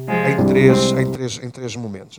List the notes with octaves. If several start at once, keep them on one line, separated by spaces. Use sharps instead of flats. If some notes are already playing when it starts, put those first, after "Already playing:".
Already playing: C3
F3 G#3
C2 C3 G3 D4 G4
G#3 C4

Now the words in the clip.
em três, em três, em três momentos.